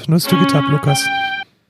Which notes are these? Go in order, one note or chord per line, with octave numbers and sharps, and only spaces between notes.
C#4
G5